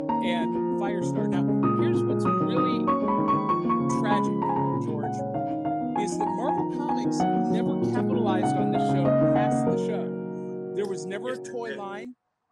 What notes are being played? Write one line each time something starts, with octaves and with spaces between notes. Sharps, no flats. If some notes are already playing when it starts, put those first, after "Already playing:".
Already playing: D#3 C#4
A#3 A#5
A#3
F3
F3
A#3
F3
C#3
G#3
C#3
G#3
A#2 D#6
A#2
A#2
G#3
F#3 D#6
D#3
D#3 D#6
A#3
C#4 C#6
G#3
B5
D#3
C#6
D#3
F3 C#6
A#3 C#6
C#3
B5
C#3
G#3 B5
F3
G#3 A#5
G#5
C#3 A#5
A#2
G#3
G#3 F#5
C#4
D#3 F5
D#4
D#3 F5
B3
F3 G#5
D#4
G#5
F3 A#5
F3
G#5
D#3 A#5
B3
B3 G#5
D#3
F#3 F#5
A#3
F#3
D#3
A#2
G#3
A#2
D#4
C#3 F#5
G#3
G#3 F5
C#3
A#3 D#5
D#3
D#4 F#5
A#3
F#3 A#4